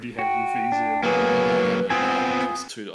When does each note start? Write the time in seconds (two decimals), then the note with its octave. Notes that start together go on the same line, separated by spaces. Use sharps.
0.19 F#4 G5
0.72 D4
1.03 F#3 A#3 B3 G#4 B4
1.90 B3 C4 F4 G#5 D#6